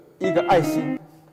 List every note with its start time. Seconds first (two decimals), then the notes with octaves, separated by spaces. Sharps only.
0.24 E4
0.36 F4
0.51 D3
0.64 D#4
0.78 C4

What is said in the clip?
一个爱心。